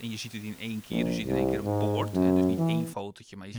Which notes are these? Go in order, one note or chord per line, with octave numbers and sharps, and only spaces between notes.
A#1
C2
G#2
F#2
E3